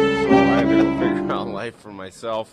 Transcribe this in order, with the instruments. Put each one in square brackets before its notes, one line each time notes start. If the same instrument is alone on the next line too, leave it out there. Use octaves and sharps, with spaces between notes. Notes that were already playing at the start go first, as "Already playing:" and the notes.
Already playing: [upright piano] C#2 C#3 G3 C#4 [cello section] A4
[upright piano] C#2 C#3 G3 C#4 [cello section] G4
[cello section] E4
[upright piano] D3 G3 D4 F4